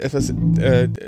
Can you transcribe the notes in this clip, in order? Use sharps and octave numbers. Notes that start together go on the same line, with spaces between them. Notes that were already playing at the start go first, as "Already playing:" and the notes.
A1 B3 D4
D3
E3
A2 E3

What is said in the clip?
etwas äh,